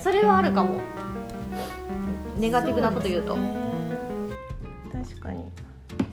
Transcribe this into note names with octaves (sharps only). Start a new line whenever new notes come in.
G3
G3
F#4
D#4
G3
A#3
G3
F#4
F#4
G3
D#4
A#3
E3
G#3
E3
G#3
G#3
B3
B3
E3
B3
G#3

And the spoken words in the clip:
それはあるかも。ネガティブなこと言うと確かに。